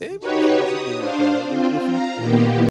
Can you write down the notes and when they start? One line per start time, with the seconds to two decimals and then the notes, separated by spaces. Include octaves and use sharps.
0.20 D#4 F#4 G4 B4 C#5
0.61 D#6
0.96 D4 C5 F5
1.45 C4 F4
1.85 F5 A#5
2.17 A#2 D#3 A#3 B3 G4